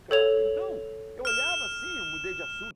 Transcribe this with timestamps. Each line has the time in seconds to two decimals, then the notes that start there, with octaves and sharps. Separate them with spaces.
0.11 A4 C#5 F7
1.25 F6 E7